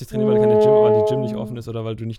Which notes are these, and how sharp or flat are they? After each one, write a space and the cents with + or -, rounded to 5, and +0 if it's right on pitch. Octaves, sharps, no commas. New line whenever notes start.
G#3 +45